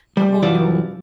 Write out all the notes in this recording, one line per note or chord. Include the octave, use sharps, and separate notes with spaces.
G3
C2 F#2 E3 F3 D5